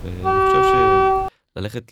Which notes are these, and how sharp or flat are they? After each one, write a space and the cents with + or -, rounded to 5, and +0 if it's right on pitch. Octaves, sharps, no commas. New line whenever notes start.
G4 -40